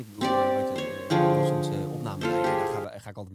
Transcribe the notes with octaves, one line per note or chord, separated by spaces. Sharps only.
C4 G4 D5
C5 C#5
D3 F3 G#4 G5
F4 A4 C5
G4 G#4